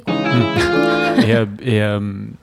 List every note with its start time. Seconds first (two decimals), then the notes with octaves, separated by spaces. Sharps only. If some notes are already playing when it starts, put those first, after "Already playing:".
0.08 C#3 E3 G#3 C#4 D#4
0.24 E4
0.41 E4
0.56 F4
0.72 E3 A3 D4